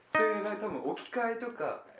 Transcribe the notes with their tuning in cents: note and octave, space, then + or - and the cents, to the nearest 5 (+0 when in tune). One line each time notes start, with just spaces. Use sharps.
D#4 +0 D#5 +0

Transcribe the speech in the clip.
そういうね多分置き換えとか